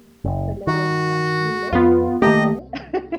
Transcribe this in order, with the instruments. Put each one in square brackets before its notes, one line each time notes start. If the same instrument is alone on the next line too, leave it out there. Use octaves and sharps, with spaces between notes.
[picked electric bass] F#1
[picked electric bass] D#3 [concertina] F#4
[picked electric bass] F2 [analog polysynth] B3 F4
[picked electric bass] D#3 A3 A#3 [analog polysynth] G4 [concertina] D#5